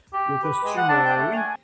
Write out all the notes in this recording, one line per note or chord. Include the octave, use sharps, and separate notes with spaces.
G4
B4
G#3
F#5
D4
G5
A3
G#5